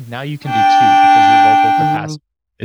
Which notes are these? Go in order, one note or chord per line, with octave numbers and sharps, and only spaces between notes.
D4 G5